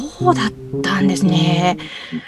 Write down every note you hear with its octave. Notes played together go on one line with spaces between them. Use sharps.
C3
C#3
C#3
D#3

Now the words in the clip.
うだったんですね。